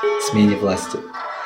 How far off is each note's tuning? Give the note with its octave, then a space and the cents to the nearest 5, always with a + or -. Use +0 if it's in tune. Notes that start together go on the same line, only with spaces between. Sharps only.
G#4 +5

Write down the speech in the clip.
смене власти.